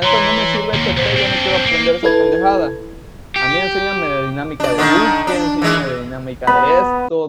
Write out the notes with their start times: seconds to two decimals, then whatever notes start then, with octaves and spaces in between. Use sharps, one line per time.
0.03 E3 C#5 A#5 C6
0.74 D#2
0.97 D2 A#2 C5
1.16 C4 D4
1.66 A#3
2.03 E4 A4 B4 G#6
3.36 G4
4.60 D4 D5
4.78 D3 D#3 D4
5.27 D4
5.62 E3 G#3
6.47 B3 B5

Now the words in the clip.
neta no me sirve HP, yo no quiero aprender esa pendejada. A mí enséñame de dinámica de buque, enséñame de dinámica de esto,